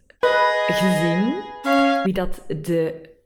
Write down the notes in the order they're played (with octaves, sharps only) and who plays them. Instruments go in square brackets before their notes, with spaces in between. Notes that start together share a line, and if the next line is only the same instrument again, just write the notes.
[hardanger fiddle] G#4 [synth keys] B4 [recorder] D#5
[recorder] C#4 [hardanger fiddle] C#5 F5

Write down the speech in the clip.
gezien wie dat de